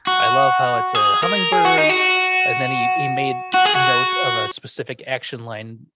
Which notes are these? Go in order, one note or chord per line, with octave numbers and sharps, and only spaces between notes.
F#4
G#4
A#4
G#4
F#4
D#4
F#4
F#4
G#4
F#4